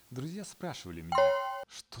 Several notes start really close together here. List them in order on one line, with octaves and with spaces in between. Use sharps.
G5 C6 C#5